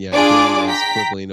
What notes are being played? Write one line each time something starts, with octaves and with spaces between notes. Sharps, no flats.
D4 F4 G#4 D5 D6
G5 A#5 B6